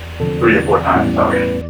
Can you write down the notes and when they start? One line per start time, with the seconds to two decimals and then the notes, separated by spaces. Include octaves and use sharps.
0.20 F1 F2 D3 A4
0.95 A1 G2 E3 B3
1.33 B4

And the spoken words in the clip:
Three to four times. Okay.